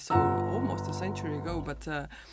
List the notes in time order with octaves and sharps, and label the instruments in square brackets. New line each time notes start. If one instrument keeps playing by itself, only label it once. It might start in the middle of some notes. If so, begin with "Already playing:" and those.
[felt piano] G1 F4 F#5 A#5 E6